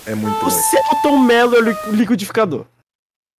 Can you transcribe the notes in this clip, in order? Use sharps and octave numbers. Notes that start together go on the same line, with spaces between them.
A4
A5
D#5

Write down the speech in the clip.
É muito O bom. Celton Mello é o li- liquidificador.